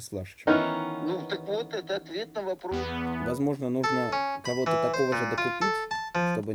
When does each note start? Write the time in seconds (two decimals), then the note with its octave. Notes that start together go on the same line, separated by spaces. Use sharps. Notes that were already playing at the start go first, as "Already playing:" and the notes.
0.47 D#3 E3 B3 C#4 D#4
2.71 E2 B3
3.84 A4
4.13 C#4
4.45 B5
4.66 E3
4.94 C5
5.12 A#2
5.38 F4
5.61 A4
5.91 A5
6.15 F3